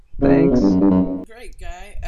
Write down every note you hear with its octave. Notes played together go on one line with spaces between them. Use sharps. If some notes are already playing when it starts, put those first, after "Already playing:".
C#3
B2
G2
F#2
G2
F#2